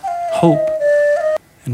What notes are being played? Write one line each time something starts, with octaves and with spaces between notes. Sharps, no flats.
G5
F5
E5
F5
E5
D#5
D5
F5
D#5